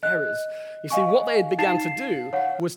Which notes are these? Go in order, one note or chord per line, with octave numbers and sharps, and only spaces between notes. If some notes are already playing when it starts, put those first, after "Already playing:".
D#5 F#6
D#5 F5 G#5 C#6
D#4 F5 A5 A6 C7 E7
C#5 F5 F#5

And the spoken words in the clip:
errors. You see, what they had begun to do was